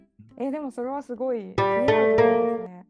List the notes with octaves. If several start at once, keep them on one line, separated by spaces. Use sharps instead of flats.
G3
A3
A#3